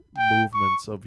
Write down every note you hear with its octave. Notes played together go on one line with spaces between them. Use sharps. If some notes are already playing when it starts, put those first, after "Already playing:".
G5
C#6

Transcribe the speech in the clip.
movements of